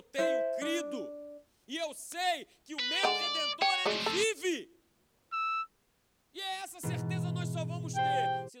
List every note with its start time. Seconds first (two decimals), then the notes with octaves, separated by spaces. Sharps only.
0.18 E4 C5 E5
0.62 D4
2.79 B4
3.03 D3 G#3 D5 F#5
3.62 C#5 G5
3.86 F#3 G#3 A3 C4 D5
4.06 A4
5.33 E6
6.83 G#2 B2 E3
7.96 G4 C5 G5